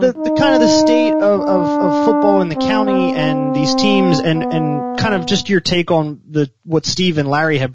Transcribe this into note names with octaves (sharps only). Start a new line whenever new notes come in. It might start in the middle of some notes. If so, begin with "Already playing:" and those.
D#4
D4
C4
C4
C4
B3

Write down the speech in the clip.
the, the kind of the state of, of, of football in the county and these teams and, and kind of just your take on the what Steve and Larry have